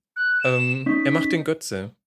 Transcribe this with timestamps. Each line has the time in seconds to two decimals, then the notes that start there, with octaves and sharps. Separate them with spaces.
0.16 F#6
0.41 E7
0.86 C#4 D#4 B6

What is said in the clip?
ähm, er macht den Götze.